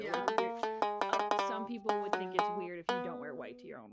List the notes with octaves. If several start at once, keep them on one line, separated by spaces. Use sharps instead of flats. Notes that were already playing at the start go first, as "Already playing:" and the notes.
B3
A3
A#3
A3
G#3
G3
G3
G#3
G#3
G3
G#3
F#3
G#3
B3